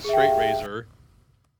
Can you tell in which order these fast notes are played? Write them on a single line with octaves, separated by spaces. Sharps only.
G#4 E5 G5 G4 F5